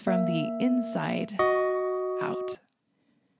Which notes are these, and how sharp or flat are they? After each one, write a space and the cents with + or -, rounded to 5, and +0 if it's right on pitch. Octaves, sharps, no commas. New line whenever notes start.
A#3 +0 E5 +10
F#4 +0 D#5 +0 C#6 +20